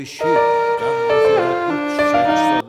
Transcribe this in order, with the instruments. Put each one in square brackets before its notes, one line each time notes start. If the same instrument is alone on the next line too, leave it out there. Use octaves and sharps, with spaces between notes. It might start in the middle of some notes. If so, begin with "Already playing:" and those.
[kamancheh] A#4 [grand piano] D#5
[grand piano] D5
[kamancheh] A#4
[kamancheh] A4 [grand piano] D5
[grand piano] C5
[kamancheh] F4
D4
[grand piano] D5
F5
[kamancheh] D#4 [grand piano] F5